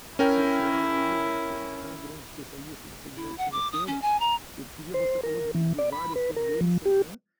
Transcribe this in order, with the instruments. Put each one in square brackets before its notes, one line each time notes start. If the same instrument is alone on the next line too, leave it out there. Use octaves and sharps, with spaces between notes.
[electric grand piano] C#4 A#4 G5 [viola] E4
[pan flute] E4
F#5
D6
D#6
C#4
G#5
A#5
[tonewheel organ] C5
A#4
E3
D5
B5
B4
A#4
F3
G4